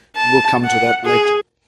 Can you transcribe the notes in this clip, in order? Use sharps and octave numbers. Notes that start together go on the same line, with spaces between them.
A5
F#5
G#4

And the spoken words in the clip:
and we'll come to that later.